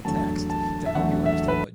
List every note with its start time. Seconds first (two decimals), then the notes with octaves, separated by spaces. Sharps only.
0.05 E2 D3 F#3 A3 A5
0.50 A5
0.86 E5
0.95 E2 D3 F#3 A3 F#5
1.26 E5
1.48 B4